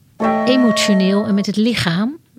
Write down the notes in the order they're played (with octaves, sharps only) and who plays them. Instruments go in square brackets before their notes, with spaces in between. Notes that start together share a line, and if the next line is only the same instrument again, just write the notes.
[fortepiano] A3 G5 [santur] A4 C#5 E5 [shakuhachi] D#5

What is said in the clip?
emotioneel en met het lichaam